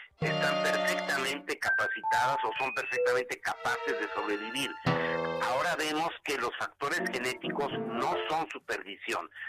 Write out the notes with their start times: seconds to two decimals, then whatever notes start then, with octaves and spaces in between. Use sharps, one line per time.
0.22 D#3 F#3 D4 D#5 F5
1.67 G6
2.04 A5
2.56 D#7
2.82 E7
2.96 B4
3.48 A#4 E5
4.02 A5 F6
4.86 E2 C3 E3 B3 C5
6.98 F#3 A#3 D4 E4 F4
7.43 D#3 E3 F#3 A#3 D#4 E4
7.71 C3 E3 A3 A#3
7.94 F4 D5 F5 F#5 C#6
8.11 F4 A4 C#5 E5 B5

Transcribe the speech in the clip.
están perfectamente capacitadas o son perfectamente capaces de sobrevivir. Ahora vemos que los factores genéticos no son supervisión.